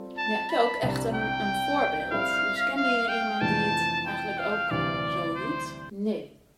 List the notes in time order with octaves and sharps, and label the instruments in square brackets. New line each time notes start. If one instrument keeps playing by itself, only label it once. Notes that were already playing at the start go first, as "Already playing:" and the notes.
Already playing: [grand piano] G3 C4 F4 A4
[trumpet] A5
B5
[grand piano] C2 C3 G3 D4
[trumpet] G5
[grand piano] G3 C4 E4 A4 [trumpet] F5
[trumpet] F5
G5
[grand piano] F2 C3 E3 A3 D4 [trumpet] A5
[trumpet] G5
F5
[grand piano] D2 C3 E3 G3 [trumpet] D5
[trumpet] C5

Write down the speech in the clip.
Ja. Heb je ook echt een, een voorbeeld? Dus kende je iemand die het eigenlijk ook zo doet? Nee.